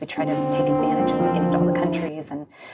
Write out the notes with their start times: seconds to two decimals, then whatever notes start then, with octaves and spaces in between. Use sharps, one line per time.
0.17 D3 C4
0.38 D3
0.59 D3
0.78 A#3
0.99 F2
1.20 F3
1.40 D3
1.61 F3
1.81 E4